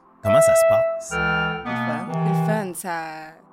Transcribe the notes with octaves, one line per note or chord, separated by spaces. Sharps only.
E5
C#2 E3 A4 G5 F6
B2 A#3 B3
C3 D#3 E3